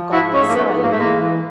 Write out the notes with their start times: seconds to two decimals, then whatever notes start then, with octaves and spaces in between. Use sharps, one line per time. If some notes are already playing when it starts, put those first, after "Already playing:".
Already playing: F3
0.13 G#2 E4 F#4
0.34 F3 C#4 D#4
0.42 A3
0.49 A#3
0.55 G#2 A3 B3
0.77 A2 B3
0.84 A#3
0.92 A3
0.98 E3 G#3 A#3
1.21 E3